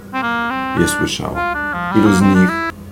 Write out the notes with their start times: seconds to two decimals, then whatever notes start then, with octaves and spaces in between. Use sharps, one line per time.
0.14 C4
0.22 A#3
0.50 C4
0.78 D4
1.35 F4
1.54 D4
1.73 F3
1.92 G3
2.06 A#3
2.20 C4
2.35 D4
2.49 E4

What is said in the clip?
je słyszało? Ilu z nich